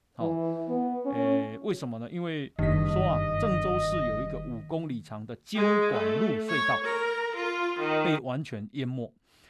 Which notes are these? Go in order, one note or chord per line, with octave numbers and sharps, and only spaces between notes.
E3
B3
C#4
F#1 G2 D#3 D#5 B6
G#3
A3
C#5
A#4
F4
D#3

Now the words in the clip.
好、哦，诶，为什么呢？因为说啊，郑州市有一个五公里长的京广路隧道被完全淹没。